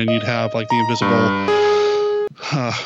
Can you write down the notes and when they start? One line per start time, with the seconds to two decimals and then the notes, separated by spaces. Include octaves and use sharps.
0.08 D#5
0.70 A#5
1.02 G2
1.48 G#4